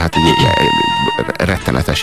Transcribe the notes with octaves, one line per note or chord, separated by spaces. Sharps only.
A#5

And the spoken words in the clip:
hát egy, egy rettenetes